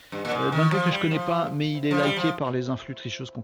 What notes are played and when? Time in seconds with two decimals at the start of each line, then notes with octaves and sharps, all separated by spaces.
0.12 G2
0.25 A#2
0.32 G#2
0.52 D#3
0.71 F3
0.91 G3
1.11 F3
1.91 F3
2.03 G3
2.16 F3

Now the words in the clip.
d'un gars que je connais pas, mais il est liké par les influx tricheuses qu'on